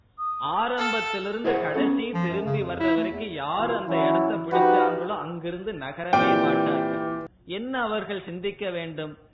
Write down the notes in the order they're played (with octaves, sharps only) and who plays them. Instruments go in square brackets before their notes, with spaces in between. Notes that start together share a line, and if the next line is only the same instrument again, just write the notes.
[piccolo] D#6
[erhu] A4 [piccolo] F6
[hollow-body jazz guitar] E4 G#4 C5 C#5 F#5
B3 C#4 A4
[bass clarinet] F3
F#2
C#3
F2
E4
A3
E2
[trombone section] B2 E3 F4
E3 F#3 C#4 E4
F3 D#4 F#4 G4 B4
[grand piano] A#2 [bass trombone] E3 [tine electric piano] C4 G4 [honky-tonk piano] G5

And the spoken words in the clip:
ஆரம்பத்திலிருந்து கடைசி திரும்பி வர்ற வரைக்கும் யார் அந்த இடத்த பிடிச்சாங்களோ அங்கிருந்து நகரவே மாட்டார்கள். என்ன அவர்கள் சிந்திக்க வேண்டும்?